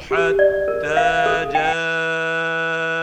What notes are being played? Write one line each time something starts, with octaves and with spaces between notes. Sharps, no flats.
G4
D5
A#4
F5
A4
G5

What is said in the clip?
حتى حتى جاءهم